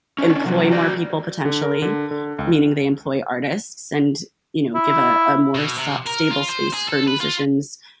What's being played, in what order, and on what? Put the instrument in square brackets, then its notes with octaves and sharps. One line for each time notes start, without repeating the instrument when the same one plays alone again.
[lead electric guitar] C#4 D4
C3 F#3
F#4 D5
[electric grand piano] D3
A#4
D3
D3
C#2
[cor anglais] E4
[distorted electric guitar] B2
C3
A#4
F4
C5
G#4
A4
B4
F4